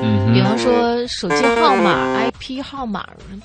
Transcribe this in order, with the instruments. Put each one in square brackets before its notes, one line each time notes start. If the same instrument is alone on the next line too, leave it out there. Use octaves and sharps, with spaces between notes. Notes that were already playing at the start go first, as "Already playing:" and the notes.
Already playing: [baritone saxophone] C3
C3
A#2
A2
D3
A#3
A#3
G3
F3
C3